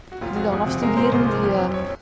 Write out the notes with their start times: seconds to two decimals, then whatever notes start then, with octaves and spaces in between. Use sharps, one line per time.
0.12 F#4
0.21 F1 F4
0.36 F2 F#4
0.51 F1 G#4
0.67 C3
0.83 G#3 A#4
0.97 A#2 C5
1.12 C2 C5
1.28 F3
1.44 F1
1.58 F2
1.74 C#5